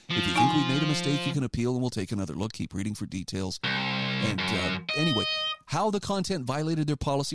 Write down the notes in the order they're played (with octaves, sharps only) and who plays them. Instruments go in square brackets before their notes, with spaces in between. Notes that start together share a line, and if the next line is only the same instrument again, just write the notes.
[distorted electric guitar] F3
[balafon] D#4 G#5
[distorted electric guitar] C2
F#2
D#5